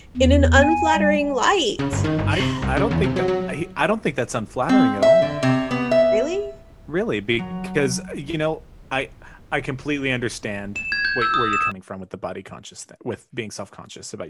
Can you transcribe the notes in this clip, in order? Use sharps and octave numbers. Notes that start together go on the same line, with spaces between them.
E2
G#5
G3
C#3
G1
D#3
G1
C3
C2
C#3
E2
C3
F#3
F#3
C4
E5
D3
C3
B3
E5
F#3
E7
G#6
G6
E6
D#6
E7